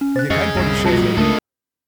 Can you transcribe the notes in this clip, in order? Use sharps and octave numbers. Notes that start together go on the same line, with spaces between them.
C#4
C5 F#6 A6
F2 G#4 C#5 D#5
C2 F#2
F#3 G#3 F4 A5
C#2 A3 D4 A4 A#4 D#5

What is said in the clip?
Hier kein Bodyshaming.